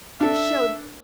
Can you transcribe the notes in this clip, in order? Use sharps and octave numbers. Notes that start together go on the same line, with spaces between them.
D4 A4 E5